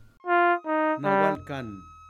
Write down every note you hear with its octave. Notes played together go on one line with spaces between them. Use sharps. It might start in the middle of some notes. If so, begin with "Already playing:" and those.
F4
D#4
G3